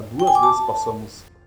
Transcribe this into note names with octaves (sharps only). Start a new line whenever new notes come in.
G5
G#5
D6
A5